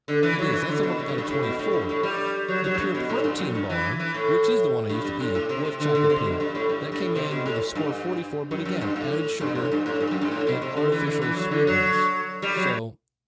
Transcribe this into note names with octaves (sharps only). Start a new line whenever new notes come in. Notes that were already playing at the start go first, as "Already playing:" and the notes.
D3
E3
F#3
E3
D3
B2
A2
G2
G2
A2
B2
A2
G2
A2
G3
F#3
F#3
A2
G2
B2
A2
G2
F#2
G2
E3
E3
A2
G2
G2
A2
A2
C3
C3
D3
D3
C3
B2
G2
A2
G2
G2
A2
C3
B2
A2
G2
F#2
F#2
G2
A2
G2
A2
G2
A2
G2
F#2
G2
A2
B2
C3
D3
E3
D3
E3
F#3
D3
F#3
G3
F#3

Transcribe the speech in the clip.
it is. That's the one that got a 24. The pure protein bar, which is the one I used to eat, was chocolate peanut. That came in with a score of 44, but again, added sugar and artificial sweeteners. So